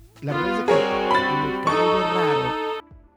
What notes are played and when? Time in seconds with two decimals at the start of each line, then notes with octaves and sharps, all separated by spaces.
0.30 B3 F4
0.68 G3 C4 F#4 G#4 A#4 C#5
1.11 B5 A6
1.67 D#4 A4 C#6